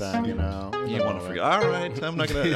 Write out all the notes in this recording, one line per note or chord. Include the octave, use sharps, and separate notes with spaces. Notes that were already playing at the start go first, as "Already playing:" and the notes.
A#3
E2
G#4
D5
C#3 G#4 A#4 C7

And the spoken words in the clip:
anything, you know. in You want to forget? All right, I'm not gonna.